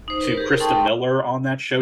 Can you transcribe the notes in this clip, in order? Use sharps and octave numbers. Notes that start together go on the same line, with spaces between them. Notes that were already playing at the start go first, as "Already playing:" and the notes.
D#4 C5
A#4 B4
G4 G#4
D#4 A4 G5 A5 C6 C#6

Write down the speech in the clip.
to Christa Miller on that show.